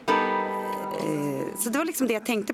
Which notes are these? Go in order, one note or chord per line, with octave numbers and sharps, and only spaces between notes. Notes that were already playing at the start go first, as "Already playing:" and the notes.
G3 B3 D#4 A4 A#4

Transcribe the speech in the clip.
Eh, så det var liksom det jag tänkte